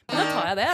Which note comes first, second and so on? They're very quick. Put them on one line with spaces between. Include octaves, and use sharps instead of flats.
A#3 D#3 D4